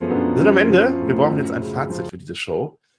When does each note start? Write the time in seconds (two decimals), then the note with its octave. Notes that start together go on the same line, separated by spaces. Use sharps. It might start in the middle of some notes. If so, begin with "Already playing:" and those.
Already playing: F#2 F3 G#3 A3 B3 C#4
0.10 F#2 B3 D4
0.40 F3 C#4 F4
0.70 F3
1.01 A2
1.31 F#2
1.61 C#3
1.90 F3